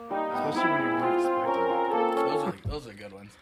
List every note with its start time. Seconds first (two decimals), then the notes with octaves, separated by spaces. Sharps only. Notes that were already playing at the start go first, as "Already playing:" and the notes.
Already playing: A#3
0.10 G3 D#4
0.33 B3
0.56 C4 E4
0.79 G#3
1.01 C4 F4
1.24 C4
1.47 C#4 A#4
1.70 F4
1.93 A#3 A4
2.16 C#4